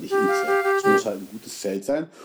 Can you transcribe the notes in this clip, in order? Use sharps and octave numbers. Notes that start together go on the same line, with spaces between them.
G4
F5
G4
G4
G4